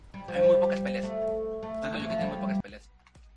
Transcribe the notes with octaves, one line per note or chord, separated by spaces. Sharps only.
G3
F3
G3
A3
A3
E3
F3
G3